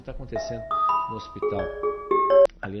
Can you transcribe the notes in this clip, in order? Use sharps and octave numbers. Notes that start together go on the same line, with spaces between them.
E5
D#6
B5
G#4
D5
G#4
G4
C#5